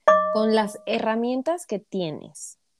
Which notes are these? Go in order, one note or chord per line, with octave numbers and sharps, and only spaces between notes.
D#5 D6